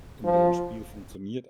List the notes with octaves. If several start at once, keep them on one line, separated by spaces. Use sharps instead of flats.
F3